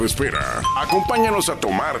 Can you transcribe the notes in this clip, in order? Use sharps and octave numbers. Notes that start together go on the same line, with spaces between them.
D#6
C6
G#5
A5